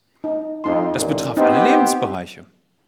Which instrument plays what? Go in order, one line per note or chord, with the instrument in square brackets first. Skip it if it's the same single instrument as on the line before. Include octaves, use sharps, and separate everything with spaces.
[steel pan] D#4
[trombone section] F2 [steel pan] D#4 C6
[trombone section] A1 A#2
[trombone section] B3 C4 G4 [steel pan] D#4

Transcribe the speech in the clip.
Das betraf alle Lebensbereiche.